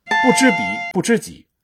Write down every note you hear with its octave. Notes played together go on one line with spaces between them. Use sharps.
F5 A5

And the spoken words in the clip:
：“不知彼，不知己，